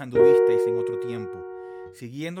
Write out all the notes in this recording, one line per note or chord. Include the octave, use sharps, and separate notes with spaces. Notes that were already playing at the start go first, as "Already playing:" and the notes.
F#4 A#4